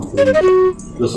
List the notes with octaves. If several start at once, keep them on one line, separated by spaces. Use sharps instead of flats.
C#5
C5
D#5
F#4